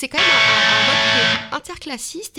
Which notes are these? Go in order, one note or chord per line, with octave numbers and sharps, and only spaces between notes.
A3 C#4